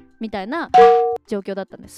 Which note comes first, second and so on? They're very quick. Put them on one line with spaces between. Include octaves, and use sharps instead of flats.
F#5 A#4 D6